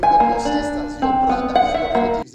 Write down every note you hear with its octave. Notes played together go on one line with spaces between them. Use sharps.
G#5
A#3
D4
C4
B3
F#5
E5
A#3